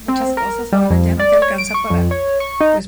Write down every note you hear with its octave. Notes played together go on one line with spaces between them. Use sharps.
C4
A#4
G3
F2
D5
C#5
D7
C#6
F2
C#5
C#6
D#4